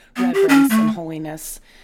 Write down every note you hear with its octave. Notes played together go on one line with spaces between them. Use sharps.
B3
G4
C#4
A3